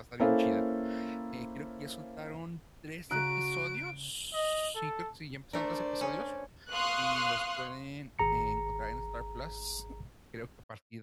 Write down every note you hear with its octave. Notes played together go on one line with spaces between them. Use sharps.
A#3 C#4 E4 A4 C5 F5
C#3 F#4 A#5 F#6 B6 D7
D#5
A4
A3 D4 A#4 C5 D5
C#4
F5 C6 C#6 D#6 F6 F#6
G#1 G#4 A#5 C#7